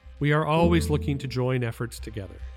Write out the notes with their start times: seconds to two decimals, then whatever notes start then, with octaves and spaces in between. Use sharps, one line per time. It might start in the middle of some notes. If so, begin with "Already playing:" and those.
0.57 F#3
0.63 E2 A3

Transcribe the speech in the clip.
We are always looking to join efforts together,